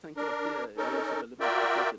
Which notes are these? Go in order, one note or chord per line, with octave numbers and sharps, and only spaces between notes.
D4 A#4
C#4 D#4 A4 A#4
F4 F#4 A#4 D5 E5 G5